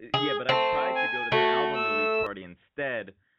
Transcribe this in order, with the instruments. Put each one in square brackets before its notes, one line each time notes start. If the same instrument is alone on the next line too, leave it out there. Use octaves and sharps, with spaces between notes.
[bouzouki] G#4
[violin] A3 [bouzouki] C4
[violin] G#5
[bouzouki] A3 [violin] F#4
[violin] E6